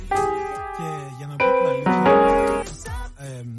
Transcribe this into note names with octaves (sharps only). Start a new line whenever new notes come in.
G4 G#4
C4 B4 D7
F#3 B3
G#3 C#4 G#4 A#4 C#5